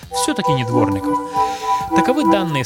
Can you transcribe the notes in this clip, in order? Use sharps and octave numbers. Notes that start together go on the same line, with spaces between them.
B4 G5 B5
B4 G5 B5
D4 B4 G5 B5
D4 B4 G5 B5
A4 G5 B5
A4 G5 B5
E4 B4 G5 B5
E4 B4 G5 B5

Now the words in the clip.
все-таки не дворником. Таковы данные